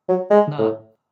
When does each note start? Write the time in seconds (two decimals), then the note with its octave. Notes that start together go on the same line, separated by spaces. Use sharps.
0.09 F#3
0.30 G#3
0.59 A2